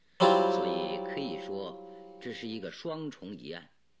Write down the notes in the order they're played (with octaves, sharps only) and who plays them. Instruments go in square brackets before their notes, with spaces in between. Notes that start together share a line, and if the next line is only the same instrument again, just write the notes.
[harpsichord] F#3 G3 C4 E4 F4